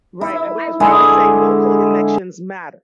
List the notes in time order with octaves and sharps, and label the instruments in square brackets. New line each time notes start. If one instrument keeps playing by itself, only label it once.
[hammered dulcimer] E4
D3 G#3 E4 G#4